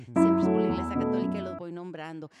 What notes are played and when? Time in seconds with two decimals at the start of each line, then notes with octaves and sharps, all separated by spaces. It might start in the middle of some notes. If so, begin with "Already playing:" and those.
0.16 F#2 E4
0.43 F#3 A3
0.68 E2
0.95 B2 A3
1.22 F#2